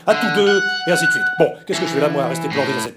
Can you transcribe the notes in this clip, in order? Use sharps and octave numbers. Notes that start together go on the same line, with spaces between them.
D3
F#5
E3
A2